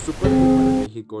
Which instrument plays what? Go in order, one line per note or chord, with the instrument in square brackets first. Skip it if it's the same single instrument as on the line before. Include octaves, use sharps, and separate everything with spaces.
[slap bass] F#1 D3 E3 [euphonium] C4 [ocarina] G#4